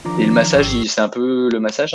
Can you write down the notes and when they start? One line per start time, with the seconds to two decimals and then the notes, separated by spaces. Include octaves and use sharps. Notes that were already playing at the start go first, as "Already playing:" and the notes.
0.05 D#3 F3 D4 A#5 D6
0.56 G#1 G4 C#6 E6 C7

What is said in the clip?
Et le massage, c'est un peu le massage.